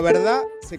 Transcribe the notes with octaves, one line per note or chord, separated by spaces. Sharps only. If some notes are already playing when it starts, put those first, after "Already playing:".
A4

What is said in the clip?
verdad, se